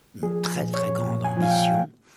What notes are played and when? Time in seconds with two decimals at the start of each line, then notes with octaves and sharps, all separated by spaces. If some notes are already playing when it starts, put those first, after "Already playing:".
0.23 F3 G#4
0.61 A#2
0.74 C#5
0.99 A#2
1.24 G#5
1.37 F3
1.42 F5
1.51 G5